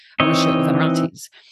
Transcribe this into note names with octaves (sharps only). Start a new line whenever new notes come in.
E3 C4 D#4 C#5 D#5